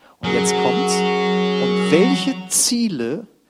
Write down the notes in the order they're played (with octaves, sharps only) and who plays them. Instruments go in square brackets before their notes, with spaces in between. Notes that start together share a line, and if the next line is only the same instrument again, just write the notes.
[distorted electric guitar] F#3 [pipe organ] C#4 G#4 A#4